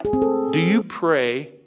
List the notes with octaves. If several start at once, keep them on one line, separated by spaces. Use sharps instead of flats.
G#4
C4
A4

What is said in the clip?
do you pray